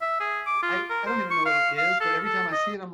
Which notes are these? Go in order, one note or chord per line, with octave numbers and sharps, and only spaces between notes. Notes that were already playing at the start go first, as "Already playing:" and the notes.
E5
G#4
D6
F4
A#4
C5
C#6
F5
F5
A4
A4
D#5